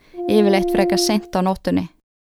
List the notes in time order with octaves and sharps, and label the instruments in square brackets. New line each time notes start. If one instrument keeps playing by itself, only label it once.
[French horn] F4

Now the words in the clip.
yfirleitt freka sent á nótunni.